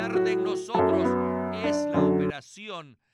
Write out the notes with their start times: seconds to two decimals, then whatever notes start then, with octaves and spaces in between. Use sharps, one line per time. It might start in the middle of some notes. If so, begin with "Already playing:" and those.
Already playing: A2 F#3
0.15 F#4
0.74 F#2 F#3 A4
0.89 E4
1.04 B3
1.64 D4
1.94 F#2 D3 F#3